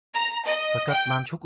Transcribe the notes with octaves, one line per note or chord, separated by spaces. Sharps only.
A#5
D#5
G5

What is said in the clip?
Fakat ben çok